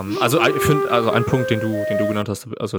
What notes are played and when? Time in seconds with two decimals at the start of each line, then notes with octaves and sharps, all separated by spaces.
0.07 D#4
0.15 G4
0.21 F4
0.34 F4
0.48 G4
0.89 G4
1.10 G#4
1.30 C5
1.71 D#5